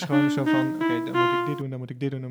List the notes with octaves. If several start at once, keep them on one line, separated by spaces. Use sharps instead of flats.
D4
D#4
E4
F4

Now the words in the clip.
gewoon zo van, oké, dan moet ik dit doen, dan moet ik dit doen, dan